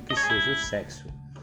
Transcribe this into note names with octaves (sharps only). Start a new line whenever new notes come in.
D#5
C#5
G#4
E4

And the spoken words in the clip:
que seja o sexo.